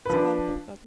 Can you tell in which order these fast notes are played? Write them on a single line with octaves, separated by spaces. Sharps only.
B4 F3 D4